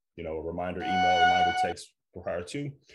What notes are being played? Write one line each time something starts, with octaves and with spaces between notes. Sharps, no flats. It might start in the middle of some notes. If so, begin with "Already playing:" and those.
F#5